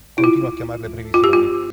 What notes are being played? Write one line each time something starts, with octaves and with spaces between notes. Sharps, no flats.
E4
F4
F4
G4
F4